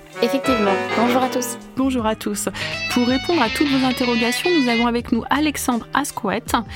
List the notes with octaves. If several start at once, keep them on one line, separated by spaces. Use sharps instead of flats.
F#3
D3 D#3 G#3 B4 E5
F#3 B3
C3 E3 F3 A#3 G4 G#4
F#2 E3 G3
A#2 B3
D#3
E5
F#5
A2
C4
D3
C#5
B3
B4
G#4